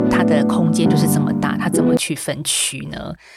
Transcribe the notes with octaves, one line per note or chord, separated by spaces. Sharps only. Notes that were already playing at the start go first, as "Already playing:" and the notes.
Already playing: A2 F#3 B3 D4
G2 D3 G3 A#3
E3 G#3 B3